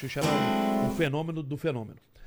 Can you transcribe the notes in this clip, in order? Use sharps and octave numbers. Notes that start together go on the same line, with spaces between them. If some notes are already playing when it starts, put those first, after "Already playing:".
F#3 G#3 A3 C4 D4 E4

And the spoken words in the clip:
Xuxa era um, um fenômeno do fenômeno.